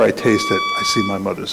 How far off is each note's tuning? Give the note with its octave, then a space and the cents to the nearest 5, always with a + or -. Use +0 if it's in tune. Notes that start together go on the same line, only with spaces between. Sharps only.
D6 -45